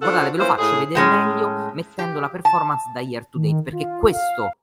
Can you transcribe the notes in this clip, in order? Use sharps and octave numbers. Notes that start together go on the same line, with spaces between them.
D4 F4 F#4 A4 C5 F#5
E3 A#3 C#4 E4 F4 C5
A2 G#4
A2 G#3 C#4
G4
A5
D#3
F4
F5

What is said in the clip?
Guardate, ve lo faccio vedere meglio mettendo la performance da year to date, perché questo